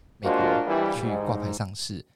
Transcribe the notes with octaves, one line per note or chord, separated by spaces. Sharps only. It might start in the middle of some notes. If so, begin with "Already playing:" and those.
G#3 A#3 D4 F4 F#4 C5
E3 G3
G#2